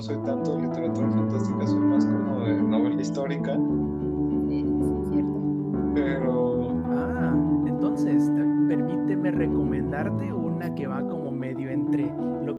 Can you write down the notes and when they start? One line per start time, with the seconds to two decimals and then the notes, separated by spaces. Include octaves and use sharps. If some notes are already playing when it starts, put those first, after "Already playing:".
Already playing: A2
0.08 E4
0.24 B3
0.40 E3
0.55 B3
0.71 E4
0.86 A2
1.03 A2
1.19 A2
1.34 G3
1.50 A2
1.66 D4
1.81 D4
1.97 A2
2.12 G3
2.29 A2
2.45 D4
2.60 A3
2.75 D4
2.91 E3
3.08 E3
3.23 E3
3.39 A3
3.54 D3
3.69 D2
3.85 D3
4.02 D2
4.17 D3
4.32 D2
4.49 D3
4.64 D2
4.80 D2
4.95 G3
5.11 D3
5.27 G3
5.42 D3
5.59 G3
5.74 D2
5.91 D4
6.06 E3
6.21 B3
6.37 B3
6.53 E2
6.69 E2
6.84 B3
7.00 E2
7.16 E3
7.31 D3
7.47 D3
7.63 B3
7.79 D3
7.94 D3
8.11 D4
8.25 D4
8.41 D4
8.58 D3
8.72 B3
8.89 D4
9.05 D3
9.21 D3
9.35 D2
9.51 D2
9.67 D2
9.84 E3
9.99 A2
10.15 G3
10.31 B3
10.46 E3
10.61 B3
10.78 G3
10.93 B3
11.09 E4
11.24 E4
11.40 E4
11.56 E4
11.72 D3
11.87 D3
12.03 E4
12.19 B3
12.34 E4